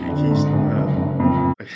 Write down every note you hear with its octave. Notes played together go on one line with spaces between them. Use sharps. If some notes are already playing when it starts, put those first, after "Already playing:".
Already playing: F2
D3
G#2
A#1
F#1
F#1
F2